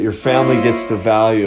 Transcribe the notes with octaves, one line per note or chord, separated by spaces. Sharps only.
A#3 E4 F4 C5 C#5 D#5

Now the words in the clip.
your family gets the value